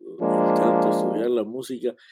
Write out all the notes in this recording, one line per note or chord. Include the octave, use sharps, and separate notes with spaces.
F3 G#3 A#3 D4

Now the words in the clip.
el canto, estudiar la música